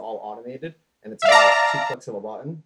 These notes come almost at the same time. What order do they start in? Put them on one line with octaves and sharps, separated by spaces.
E5 F5 D5 A#5 A5